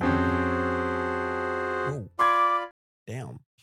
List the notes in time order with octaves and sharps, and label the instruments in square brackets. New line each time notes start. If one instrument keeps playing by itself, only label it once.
[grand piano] F2 C4 C#4 [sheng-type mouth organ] F#4 G#4 C5
[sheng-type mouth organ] F4 D5 B5 [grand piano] C6 G#6 [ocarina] D6